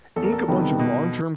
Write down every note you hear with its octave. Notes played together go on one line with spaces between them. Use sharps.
E2 A4
A#4
A4
C3 D#3 G3 B3
B2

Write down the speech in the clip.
ink a bunch of long-term